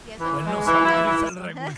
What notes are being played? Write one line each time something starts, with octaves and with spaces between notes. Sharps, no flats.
E3
G#3
E3
E4
E3